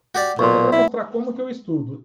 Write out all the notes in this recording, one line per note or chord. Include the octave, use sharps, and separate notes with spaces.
F#4 G4 D5 F#5
B1 A#2 C6 C#6
E4 D5 E5